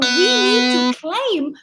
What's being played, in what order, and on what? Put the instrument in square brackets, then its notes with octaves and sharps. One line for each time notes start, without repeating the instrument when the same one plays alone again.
[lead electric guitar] B3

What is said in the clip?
we need to claim